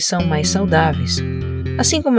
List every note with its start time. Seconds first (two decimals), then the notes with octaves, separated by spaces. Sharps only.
0.19 F2 F#3
0.43 F2
0.68 F2
0.93 F2
1.17 C3
1.41 F2
1.66 C3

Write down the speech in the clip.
são mais saudáveis, assim como